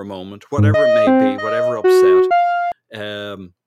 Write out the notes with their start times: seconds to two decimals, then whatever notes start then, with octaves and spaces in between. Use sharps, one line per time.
0.58 G#2
0.74 D#5
1.07 C4
1.38 D#5
1.84 F#4
2.31 F5